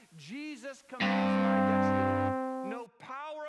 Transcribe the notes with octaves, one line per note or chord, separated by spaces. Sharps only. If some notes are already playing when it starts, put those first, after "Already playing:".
G2 C4